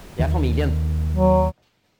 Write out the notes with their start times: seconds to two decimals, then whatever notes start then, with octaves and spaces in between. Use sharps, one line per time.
0.19 D#2
1.16 F#3